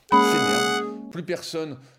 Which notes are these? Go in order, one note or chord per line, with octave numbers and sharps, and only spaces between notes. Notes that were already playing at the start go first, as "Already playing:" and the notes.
G#3 A#3 C#4 G#4 F#5 B5